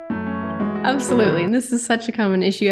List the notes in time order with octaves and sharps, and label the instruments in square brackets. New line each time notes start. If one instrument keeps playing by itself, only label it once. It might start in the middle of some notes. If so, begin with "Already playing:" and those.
Already playing: [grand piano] E4
[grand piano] F#2 [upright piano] A3
[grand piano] C#4
E3
[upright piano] G#3 [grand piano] F#4
[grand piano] F#4
B3
[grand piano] A2 [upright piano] F#3
[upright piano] D#3 [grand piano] B3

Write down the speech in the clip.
Absolutely. And this is such a common issue.